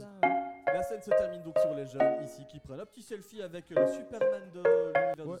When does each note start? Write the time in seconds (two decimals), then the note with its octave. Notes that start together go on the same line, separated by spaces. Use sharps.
0.23 C#4 F#4 F5 G#5
0.67 C#5 F5
1.11 C5 D#5
1.56 C5 D#5
2.00 A#3 C#4 F4 G#4 D#5 F#5
3.76 C#4 F#4 C5 D#5
4.21 C5
4.65 A#4 C#5
4.95 C#5 F5